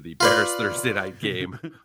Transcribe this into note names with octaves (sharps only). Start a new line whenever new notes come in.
F4 B4 D5